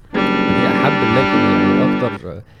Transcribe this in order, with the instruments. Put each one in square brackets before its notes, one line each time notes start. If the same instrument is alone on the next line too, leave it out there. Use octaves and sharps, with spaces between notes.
[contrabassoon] F#1 [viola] G3 D4
[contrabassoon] G1